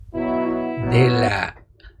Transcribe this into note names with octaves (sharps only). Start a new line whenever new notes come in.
B2 F#3 E4
E4
B2 F#3